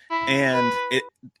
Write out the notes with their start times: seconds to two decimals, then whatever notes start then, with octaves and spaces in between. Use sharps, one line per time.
0.11 E4
0.53 B4